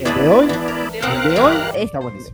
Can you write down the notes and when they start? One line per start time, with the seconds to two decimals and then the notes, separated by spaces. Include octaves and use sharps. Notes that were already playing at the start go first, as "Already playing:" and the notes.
0.05 G#3 B3 D4 E4 B4 D5
0.49 E3 D4
0.68 A#4
1.02 C4 D#4 A#4 F5 F#6
1.36 E3 G3 E4